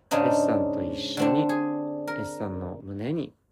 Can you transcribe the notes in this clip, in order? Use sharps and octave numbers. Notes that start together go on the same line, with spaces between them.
G#2 C#3 D4 D#4
D3 C4 D4
G#4
A#4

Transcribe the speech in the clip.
S さんと一緒に S さんの胸に